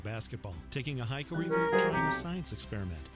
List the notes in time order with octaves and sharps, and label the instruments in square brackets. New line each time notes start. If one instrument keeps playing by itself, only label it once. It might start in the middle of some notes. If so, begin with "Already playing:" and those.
[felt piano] E3 G3 F#6
[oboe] C#4 [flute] A#4
[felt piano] F#3 G3 C5 [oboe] G#4
[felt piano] B1 C3 C#7 [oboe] G4 [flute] A#5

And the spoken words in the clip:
basketball, taking a hike, or even trying a science experiment.